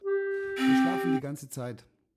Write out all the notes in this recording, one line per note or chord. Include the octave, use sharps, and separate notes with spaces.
G4
C4